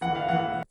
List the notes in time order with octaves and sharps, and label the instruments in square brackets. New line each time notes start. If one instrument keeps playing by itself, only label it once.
[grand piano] E3 F#5
F5
E3 F#5